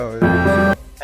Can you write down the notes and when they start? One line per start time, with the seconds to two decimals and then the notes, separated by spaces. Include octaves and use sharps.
0.22 F2 G5
0.45 G3